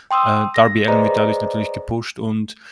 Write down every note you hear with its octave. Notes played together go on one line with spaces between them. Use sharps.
G5 C6 D#6 E6
A#6
G#4 B4 C5 D5 D#5 A#5